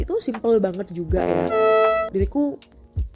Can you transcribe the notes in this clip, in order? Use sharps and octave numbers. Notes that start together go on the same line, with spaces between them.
F2
A4 E5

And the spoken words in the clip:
itu simple banget juga ya. Diriku